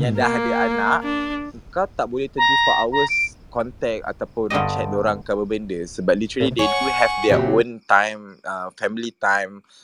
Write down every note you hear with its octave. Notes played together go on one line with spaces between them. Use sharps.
A#3
D4
A#5
A#5
D7
G2 D3 B3 G4 D#5
C#5 F#5 G#5 C#6
A#2 C#3 F#3 C4 G4 E5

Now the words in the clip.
yang dah ada anak, kau tak boleh 24 hours contact ataupun chat orang ke apa benda sebab literally they do have their own time, uh, family time,